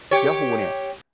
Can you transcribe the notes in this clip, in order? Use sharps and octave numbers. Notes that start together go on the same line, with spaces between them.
G4 C#5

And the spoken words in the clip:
Yahoo เนี่ย